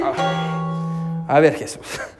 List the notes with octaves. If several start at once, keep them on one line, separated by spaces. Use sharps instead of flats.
E3 A#3 G4 C#5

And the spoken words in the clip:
Ah, a ver, Jesús,